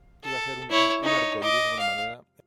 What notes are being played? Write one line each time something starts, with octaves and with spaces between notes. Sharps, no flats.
A4
E4 C#5
D#4 C#5
D#5 D6
F5